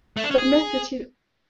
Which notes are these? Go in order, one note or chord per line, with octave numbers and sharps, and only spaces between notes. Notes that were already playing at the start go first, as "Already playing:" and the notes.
A3
D4
C#4
G#4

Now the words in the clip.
permetterci